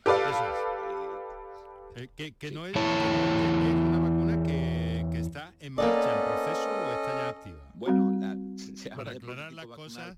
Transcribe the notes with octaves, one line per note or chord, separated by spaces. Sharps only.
G4 A4 B4 D5 F5
E2 E4 C#5 A5
A#3 B3 C#4 A4 D5 D#5
G3 C4 F#4